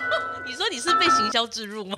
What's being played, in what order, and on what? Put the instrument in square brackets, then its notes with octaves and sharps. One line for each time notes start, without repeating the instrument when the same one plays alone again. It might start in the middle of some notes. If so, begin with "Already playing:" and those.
Already playing: [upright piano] E6 F#6 B6
E6 A6
E6 A6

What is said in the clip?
”你说你是被行销置入吗？